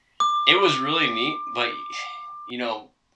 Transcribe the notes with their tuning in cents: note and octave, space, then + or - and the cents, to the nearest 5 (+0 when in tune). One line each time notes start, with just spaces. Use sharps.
D6 +25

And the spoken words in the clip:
it was really neat. But you know,